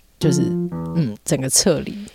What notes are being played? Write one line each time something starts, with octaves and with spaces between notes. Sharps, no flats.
F3
E2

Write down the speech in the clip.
就是嗯，整个撤离，